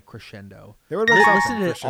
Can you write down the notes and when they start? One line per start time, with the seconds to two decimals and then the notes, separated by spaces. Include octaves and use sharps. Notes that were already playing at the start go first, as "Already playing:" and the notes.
1.08 A#6
1.12 A#5
1.16 A6
1.20 G#5
1.24 C#6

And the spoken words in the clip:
crescendo. There would have been Li- Listen to sure.